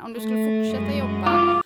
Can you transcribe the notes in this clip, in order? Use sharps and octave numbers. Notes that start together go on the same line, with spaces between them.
A3
F#2 G#3
F4 D6